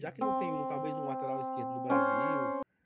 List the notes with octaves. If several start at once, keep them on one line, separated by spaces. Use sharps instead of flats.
C4
C#4 C5